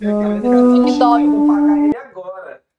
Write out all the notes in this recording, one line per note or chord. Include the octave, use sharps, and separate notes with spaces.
G#3
B3
D4